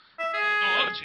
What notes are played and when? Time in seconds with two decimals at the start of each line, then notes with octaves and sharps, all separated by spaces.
0.19 E5
0.34 G#4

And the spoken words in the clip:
Eh, No, sí.